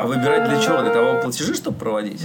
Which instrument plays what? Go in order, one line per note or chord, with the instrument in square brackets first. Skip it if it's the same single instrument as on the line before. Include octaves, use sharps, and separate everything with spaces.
[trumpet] F5
[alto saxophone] A4
A#3
[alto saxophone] A3 [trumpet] F5
[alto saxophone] C4
[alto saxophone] A#4 [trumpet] F5